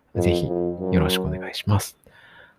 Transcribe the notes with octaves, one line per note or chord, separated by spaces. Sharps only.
F2
F2
F#2